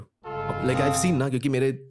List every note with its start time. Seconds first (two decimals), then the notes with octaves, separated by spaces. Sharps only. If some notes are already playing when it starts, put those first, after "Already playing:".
0.25 G1 C#3 G#3 F4 A4
0.72 C4 F5 D#6